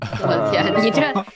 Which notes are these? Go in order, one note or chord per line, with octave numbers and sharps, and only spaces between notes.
C#2 A2 C#3
D#3 E3 F7
G#4 D5 D#5 G5 D#6 B6